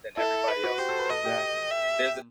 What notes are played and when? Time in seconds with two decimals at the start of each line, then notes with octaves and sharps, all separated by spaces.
0.17 E4 A4
0.48 B4
0.64 F#4
0.78 G4 C5
0.89 A4
0.99 B4
1.09 A4 D#5
1.25 G4
1.71 E5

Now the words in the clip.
than everybody else's? Exactly. There's a Mhm.